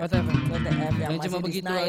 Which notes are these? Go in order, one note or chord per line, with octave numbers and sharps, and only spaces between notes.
F#2 A#2
B2 D3 D#3 C4
D#2 A2 D#3
D3 E3 A#3 C4
G#2 D#3 F3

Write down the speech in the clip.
WTF ya? WTF yang, yang, masih cuma begitu Senayan.